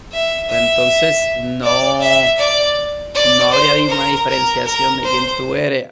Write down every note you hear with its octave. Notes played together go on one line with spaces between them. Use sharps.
E5
E5
D5
E5
D5
D5
C5
A#4
A#4
A#4
C5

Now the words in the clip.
pues entonces no, no habría una diferenciación de quién tú eres